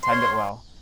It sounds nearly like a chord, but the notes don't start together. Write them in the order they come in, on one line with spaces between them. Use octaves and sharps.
C6 F5 C#5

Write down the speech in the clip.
timed it well